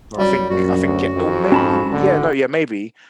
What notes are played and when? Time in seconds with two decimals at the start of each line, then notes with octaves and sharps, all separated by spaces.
0.18 C2 F#2 F#3 G3
0.50 A#1 F#2 F#4
0.83 D2
1.14 F2
1.52 G#2 C#4 A5 B5
1.92 G#1 D2 D3